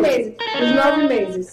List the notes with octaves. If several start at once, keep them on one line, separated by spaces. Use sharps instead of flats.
A#4
A4
C#4
D#4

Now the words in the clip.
meses. Os nove meses.